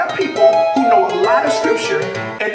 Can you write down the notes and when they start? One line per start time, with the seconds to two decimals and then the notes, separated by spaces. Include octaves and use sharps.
0.09 D#4
0.21 D#4
0.36 E5
0.53 G#5
0.76 F5
1.09 G#4
1.24 E5
1.47 A4
1.64 A#4
1.84 G4
2.02 F#3
2.15 A2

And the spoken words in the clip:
of people who know a lot of scripture and